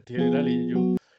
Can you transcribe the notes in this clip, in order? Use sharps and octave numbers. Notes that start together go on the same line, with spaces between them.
F3 B3 F4 G#4
F#3 B3 F#4